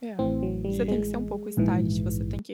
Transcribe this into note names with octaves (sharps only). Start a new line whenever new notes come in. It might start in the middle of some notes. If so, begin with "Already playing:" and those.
A1 A2 E3 C4
F#3
G3
G#3
A#1 G#2 E3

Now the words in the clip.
É. Você tem que ser um pouco stylist, você tem que.